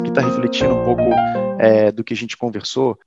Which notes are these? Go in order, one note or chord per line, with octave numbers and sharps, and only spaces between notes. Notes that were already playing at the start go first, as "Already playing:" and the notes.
Already playing: F3 A#3
C4 D#6
A#1 C5
A#2 D#5
G5
F5
G3 C5